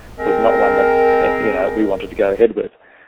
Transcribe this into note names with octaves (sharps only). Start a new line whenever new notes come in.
G#3 C4 A#4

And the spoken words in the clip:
was not one that you know we wanted to go ahead with.